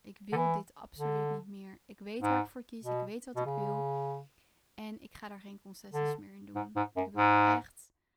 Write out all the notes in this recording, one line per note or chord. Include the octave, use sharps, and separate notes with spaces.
D3
E3
D3
G#2
B2
B2
C#3
D3
G#2
G#2
F#2
G#2